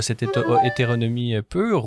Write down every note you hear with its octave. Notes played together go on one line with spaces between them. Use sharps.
G4
C#5
E4
G5
D5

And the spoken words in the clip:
cette hétéronomie pure?